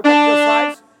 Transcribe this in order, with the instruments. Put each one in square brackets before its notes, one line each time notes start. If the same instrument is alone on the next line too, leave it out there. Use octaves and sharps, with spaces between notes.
[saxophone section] D4